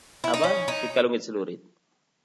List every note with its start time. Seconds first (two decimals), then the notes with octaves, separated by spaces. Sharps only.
0.24 E4
0.34 D#4
0.44 C#4
0.68 D#4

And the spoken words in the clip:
apa dikalungin celurit